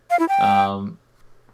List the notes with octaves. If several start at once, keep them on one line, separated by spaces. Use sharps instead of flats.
F5
E4
G5